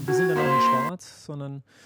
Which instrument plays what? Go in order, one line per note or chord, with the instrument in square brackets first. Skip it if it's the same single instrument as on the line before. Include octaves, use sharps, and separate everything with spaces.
[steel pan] F#4 [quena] G#6
[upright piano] A#3 C5 B6 [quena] C6